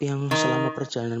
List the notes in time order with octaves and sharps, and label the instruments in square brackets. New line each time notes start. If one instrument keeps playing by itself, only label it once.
[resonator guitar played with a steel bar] D#3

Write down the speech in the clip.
yang selama perjalanan